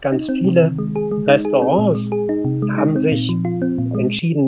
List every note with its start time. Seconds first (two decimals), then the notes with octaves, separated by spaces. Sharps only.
0.12 D#4
0.29 C4
0.45 C3
0.62 D#3
0.78 G#3
0.96 G#4
1.11 G#3
1.28 D#4
1.45 G#4
1.62 C4
1.78 A#2
1.95 G#3
2.12 G#4
2.29 D#4
2.45 C3
2.62 G#3
2.78 D#4
2.96 C4
3.12 A#2
3.29 F3
3.45 F4
3.62 C4
3.78 A#2
3.95 G#3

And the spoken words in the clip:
ganz viele Restaurants haben sich entschieden,